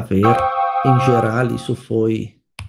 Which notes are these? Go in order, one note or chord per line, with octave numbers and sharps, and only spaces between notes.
C5 F5 G5 C#6 D#6 E6